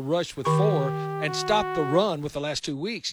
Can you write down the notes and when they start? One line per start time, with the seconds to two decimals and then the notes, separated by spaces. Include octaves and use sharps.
0.45 D#3 G4 C#6
1.27 F#4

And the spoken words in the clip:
rush with four and stop the run with the last two weeks.